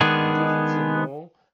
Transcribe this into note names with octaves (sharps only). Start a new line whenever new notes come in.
D#3 G#3 B3 D4 G#4